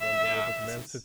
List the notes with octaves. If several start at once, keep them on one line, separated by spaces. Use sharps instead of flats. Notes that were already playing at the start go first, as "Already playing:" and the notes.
Already playing: E5